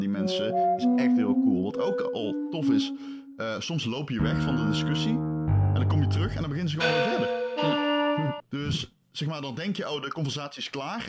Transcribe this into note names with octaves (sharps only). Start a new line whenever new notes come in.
F#3
F5
B3
C4
B4
D4
C#4
D#2
G1
A#3 B4
D4 A#5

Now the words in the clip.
die mensen, is echt heel cool. Wat ook al tof is, uh, soms loop je weg van de discussie. En dan kom je terug en dan beginnen ze gewoon weer verder. Hm. Dus zeg maar, dan denk je, oh, de conversatie is klaar.